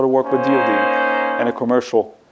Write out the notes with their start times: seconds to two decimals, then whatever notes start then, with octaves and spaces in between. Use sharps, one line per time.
0.25 A#3 C#4 D#4 C5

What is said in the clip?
to work with DoD, and the commercial